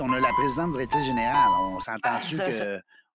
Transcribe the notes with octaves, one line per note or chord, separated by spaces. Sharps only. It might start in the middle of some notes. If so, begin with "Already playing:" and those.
C6
C6
B5
A5
B5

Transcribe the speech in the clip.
On a la présidente directrice générale. On s'entend-tu Ah, que.